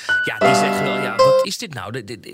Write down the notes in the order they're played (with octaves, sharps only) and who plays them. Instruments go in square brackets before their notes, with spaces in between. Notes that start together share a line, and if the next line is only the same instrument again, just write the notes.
[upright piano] F#6
[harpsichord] G2 B2 [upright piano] E5 F5
[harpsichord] C5